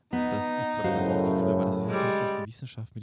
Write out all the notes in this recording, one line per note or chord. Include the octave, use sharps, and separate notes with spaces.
B3 D#4
F#2 A2 C#3 F#4 C5 F5
G3 G#3